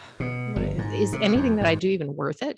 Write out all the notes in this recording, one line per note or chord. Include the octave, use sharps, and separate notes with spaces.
B2
G1
G#2
C3
F2
G#2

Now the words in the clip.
what is anything that I do even worth it?